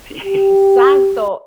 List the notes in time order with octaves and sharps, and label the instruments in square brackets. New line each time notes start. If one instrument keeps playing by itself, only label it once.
[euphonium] G4